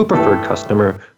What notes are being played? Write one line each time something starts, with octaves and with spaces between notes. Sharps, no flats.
G2 E3 A3 A4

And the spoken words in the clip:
a preferred customer